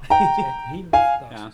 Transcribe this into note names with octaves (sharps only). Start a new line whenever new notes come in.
G5 A#5
F5 G#5